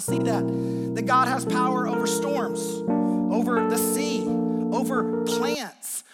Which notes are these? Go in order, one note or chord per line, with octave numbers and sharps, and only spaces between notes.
B2 F#3 A3 C4 E4 A#4
F3 G#3 C#4 E4 A4
A#4
F#3 A#3 D4
A4
F3 A#3 D4
A4
A#4
A#4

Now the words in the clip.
see that. That God has power over storms, over the sea, over plants,